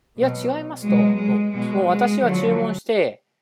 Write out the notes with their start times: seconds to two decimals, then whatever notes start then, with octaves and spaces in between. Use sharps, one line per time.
0.17 B2 F#3
0.85 B2 F#3 G#3
1.20 G#3
1.54 B2 F#3 G#3
1.88 G#3
2.22 D3 F3 F#3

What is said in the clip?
いや違いますと。おもう私は注文して